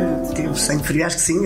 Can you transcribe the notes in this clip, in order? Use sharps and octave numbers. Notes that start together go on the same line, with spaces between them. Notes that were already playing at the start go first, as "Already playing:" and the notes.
Already playing: F#3 C4 E4
F#4
D4
B2
A3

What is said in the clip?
teve sangue frio, acho que sim.